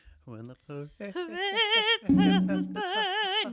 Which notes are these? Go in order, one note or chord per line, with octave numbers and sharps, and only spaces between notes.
F#3 C#4 D4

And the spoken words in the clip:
When the parade- Parade, parade.